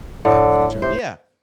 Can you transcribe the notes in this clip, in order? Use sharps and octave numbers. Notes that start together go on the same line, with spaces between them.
A2 D3
C3 C5